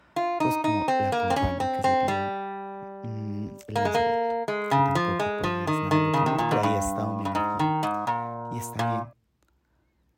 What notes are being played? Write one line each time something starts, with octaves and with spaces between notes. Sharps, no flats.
F4
D#4
D#4
C4
A#3
C4
C#4
C4
C4
G3
A#3
G#3
A#3
G#3
C#3
F3
G#3
F3
D#3
D#3
C#3
C3
A#2
G#2
G2
G2
G#2
D#3
G#2
A#2
A#2